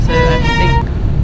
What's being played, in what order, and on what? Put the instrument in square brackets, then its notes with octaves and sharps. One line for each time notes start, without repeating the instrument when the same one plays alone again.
[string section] B4
A#4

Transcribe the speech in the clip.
So I think,